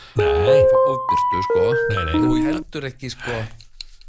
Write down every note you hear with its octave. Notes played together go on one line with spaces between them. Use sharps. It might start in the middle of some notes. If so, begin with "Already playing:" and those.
G#4
C5
C6
B5
B6
A#4
G6
E6
D#4